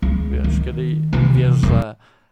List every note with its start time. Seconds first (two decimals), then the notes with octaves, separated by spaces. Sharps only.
0.02 C#2
0.44 D#3
1.13 C3 E3
1.63 E1